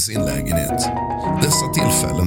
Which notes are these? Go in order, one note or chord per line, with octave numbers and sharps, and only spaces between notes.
C#3 G#3 B3 D#4 D#5
E5
B2 A#3 E4 F#5
G#5
A#5
G#5
F#2 D#3 F#3 A#5
B5
D#3 F#3 B3 D#4 B5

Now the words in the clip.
sin lägenhet. Dessa tillfällen